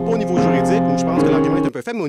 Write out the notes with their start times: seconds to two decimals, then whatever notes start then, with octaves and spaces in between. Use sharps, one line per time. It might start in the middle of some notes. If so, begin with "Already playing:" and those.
Already playing: C3 F3 G#3
0.36 C3 F3 G#3
1.17 D#3 G#3 C#4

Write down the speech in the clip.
pas au niveau juridique, où je pense que l'argument est un peu faible, mais au